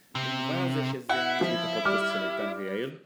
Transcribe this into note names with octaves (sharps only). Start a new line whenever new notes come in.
C3
E4 F#5
F3
G3 D6 F6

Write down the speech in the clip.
במובן הזה שזה, תוכנית הפודקאסט של איתן ויאיר.